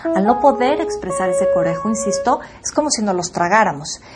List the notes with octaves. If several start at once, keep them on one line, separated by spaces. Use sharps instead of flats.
E4
G#4
C#5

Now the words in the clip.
Al no poder expresar ese coraje, insisto, es como si nos los tragáramos